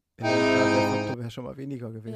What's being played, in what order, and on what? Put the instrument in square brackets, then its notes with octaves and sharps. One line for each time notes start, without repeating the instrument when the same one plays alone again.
[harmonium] G#2 C3 G5 [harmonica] D#4 [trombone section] E4 G#4